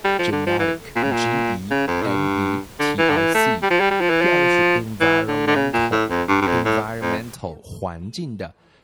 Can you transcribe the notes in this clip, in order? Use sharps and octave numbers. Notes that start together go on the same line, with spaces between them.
G3
F3
D3
F3
E3
A#2
C#3
A#2
C#3
F2
A2
G2
D3
E3
D3
E3
A3
G3
F3
G3
G3
F3
E3
F3
E3
D3
D3
C#3
A#2
A2
F2
G2
G2
F2
A2
F2